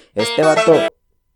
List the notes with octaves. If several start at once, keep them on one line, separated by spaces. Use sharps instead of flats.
A#3
F#4
A3 E5
G3 E4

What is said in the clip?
este vato